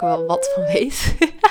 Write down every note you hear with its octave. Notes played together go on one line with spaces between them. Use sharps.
F5
B4
C5
C#5
D5